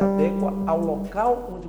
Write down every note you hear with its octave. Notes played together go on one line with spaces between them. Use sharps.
G3